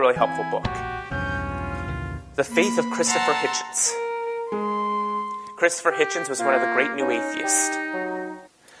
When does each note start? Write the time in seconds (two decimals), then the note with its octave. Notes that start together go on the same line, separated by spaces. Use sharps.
0.16 E3 C4 E4 G#5
0.64 D#1 A#1 F#4 G4
1.11 B1 E2 G2 F3 C#4 G6
1.51 F4
1.88 C2 D#3
2.49 A#3 B5
3.06 F#5 A5 A#5 C6 E6
3.87 A#4
4.52 G#3 C6
5.89 G4
6.39 A#3 F4
7.00 C#4 D#4
7.44 G4
7.94 F#3